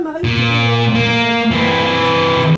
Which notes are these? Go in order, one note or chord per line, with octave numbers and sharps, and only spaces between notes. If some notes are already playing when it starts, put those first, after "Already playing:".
A#2
A#3
E3 C4